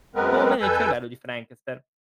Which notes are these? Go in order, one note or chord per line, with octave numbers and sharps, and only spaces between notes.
F#2 G#3 B3 C4 A#4 B4
F2 A4 B4 G#5 E6 G6